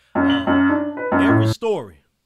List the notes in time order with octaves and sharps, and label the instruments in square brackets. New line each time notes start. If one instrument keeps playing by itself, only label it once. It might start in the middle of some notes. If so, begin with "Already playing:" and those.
[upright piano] F#2
F#7
F#2
D4
B4
F#2
A2